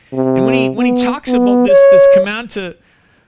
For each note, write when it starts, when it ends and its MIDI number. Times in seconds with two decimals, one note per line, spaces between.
0.13 0.69 48
0.77 1.10 59
1.28 1.67 59
1.69 2.20 73